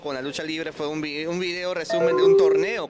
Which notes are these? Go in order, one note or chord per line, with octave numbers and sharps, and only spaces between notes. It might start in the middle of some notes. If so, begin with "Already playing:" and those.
E5
B4
F#4
G4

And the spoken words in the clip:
con la lucha libre fue un, vi- un video resumen de un torneo